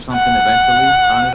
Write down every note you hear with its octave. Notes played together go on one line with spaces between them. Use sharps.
F#5